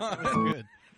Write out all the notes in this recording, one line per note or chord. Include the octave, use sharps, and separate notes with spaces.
D6
A2 E3 A3 C#6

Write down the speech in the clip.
That was WonderCon. good.